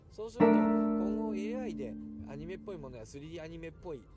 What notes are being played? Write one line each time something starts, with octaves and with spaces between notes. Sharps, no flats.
A3 D4 A#4 E5 A5 D7